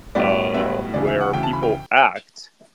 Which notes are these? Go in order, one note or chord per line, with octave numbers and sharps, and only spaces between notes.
B1 A2 G3 B3 D5
B1 A2 G3 B3 E5
D2 C#3 E3 D5
E5
F#5
D2 C#3 E3 G5
A5
B5
G5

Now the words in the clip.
uh, where people act